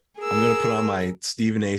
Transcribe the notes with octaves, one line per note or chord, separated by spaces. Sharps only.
G#4 A#4 E6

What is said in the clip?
I'm going to put on my Stephen A.